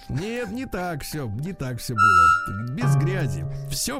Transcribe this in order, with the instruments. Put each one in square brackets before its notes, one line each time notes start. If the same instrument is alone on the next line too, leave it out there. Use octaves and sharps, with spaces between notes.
[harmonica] E6 F6
[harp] C#3 G4